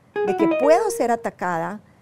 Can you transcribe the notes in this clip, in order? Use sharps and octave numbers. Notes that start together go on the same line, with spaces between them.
G#4
F#4
E4
D#5
A#4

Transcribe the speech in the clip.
de que puedo ser atacada,